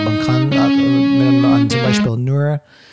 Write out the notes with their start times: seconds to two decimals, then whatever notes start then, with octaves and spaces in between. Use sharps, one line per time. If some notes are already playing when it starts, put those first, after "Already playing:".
Already playing: D#4
0.52 C#4
1.71 A#3
1.86 G#3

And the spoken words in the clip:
Man kann, äh, wenn man zum Beispiel nur